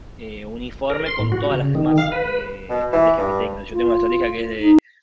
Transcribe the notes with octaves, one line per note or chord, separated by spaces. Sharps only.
A#4
C6
A2
F#4
C#3
D#3
F5
B4
B2
E3
G2
F4
D#4